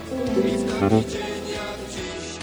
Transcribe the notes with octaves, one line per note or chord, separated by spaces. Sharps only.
C4
B3
A3
G3 B3
G2
A2